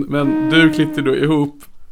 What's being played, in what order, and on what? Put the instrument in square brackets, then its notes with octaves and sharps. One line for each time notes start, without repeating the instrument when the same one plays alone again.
[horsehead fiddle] D#4